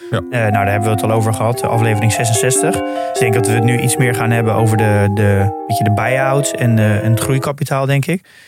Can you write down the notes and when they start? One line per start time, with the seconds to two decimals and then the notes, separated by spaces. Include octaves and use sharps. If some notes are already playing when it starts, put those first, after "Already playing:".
Already playing: F4
0.12 C4
0.32 G#4
0.45 F#5
0.52 C4 F5
0.73 F4
0.83 F#5
0.93 C4
1.13 C5 G5
1.34 E5
1.54 G4
1.63 G#5
1.74 D4 G5
1.94 C5 F#5
2.15 E5 F5
2.35 G4
2.56 D4 F5
2.65 F#5
2.76 C5
2.96 E5 F5
3.16 G4 F#5
3.27 G5
3.37 D4
3.49 F#5
3.57 A#4 G5
3.77 D#4
3.87 F#5
3.97 G4
4.17 D#4 F#5
4.38 A#4
4.48 G5
4.58 D#4
4.71 G5
4.78 G4 G#5
4.99 D#4
5.19 A#4
5.39 D#4 G5
5.59 G4
5.70 F5
5.80 D#4
6.00 C5 E5
6.11 D#5
6.20 E4 E5
6.41 G#4
6.61 E4
6.81 C5
7.02 E4
7.23 G#4